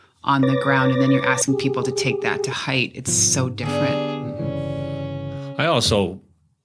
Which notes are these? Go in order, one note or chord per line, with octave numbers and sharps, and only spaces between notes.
B4 C#5 D6 A6 A#6
G4 G#4
G1 G#2 B2 F3
D3 G3 B3 D4 G#4 A4
G1 C#3 E3 C#4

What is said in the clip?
on the ground and then you're asking people to take that to height it's so different mm-hmm. i also